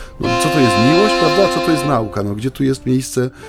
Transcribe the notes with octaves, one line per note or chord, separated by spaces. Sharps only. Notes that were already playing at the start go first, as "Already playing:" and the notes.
C4 F4